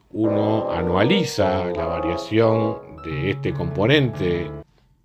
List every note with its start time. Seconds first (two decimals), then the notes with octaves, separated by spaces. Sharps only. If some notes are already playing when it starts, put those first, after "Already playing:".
0.24 B2 E3 G3 G#3 C4 D4
0.76 B3 D4 A#4
1.38 F2
1.76 E3 F3 C4 C#4 E4 G#4
2.43 B2 D#3 E3 G#3 B3 C#4
2.98 E6
3.10 C#3
3.46 D2
3.71 A3
3.93 G#3
4.13 D2
4.34 E4